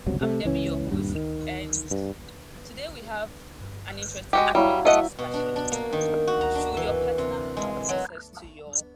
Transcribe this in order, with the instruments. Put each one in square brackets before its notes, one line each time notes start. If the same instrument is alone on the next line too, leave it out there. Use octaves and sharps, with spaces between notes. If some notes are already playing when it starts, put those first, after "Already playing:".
[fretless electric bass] G1 C#2 C3 F#3
C3 A3
C#2 E3 C#4
D#1 G2
D#3
G2
[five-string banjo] G#3 F#4 G4
[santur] F#3 E4 F5 [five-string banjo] G3
[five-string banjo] A3 D#5 F#5 [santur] E5
[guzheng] B2
D4
D4
A#3
D#3
F#4
A#5
D4
E3
C3
G#3
F#3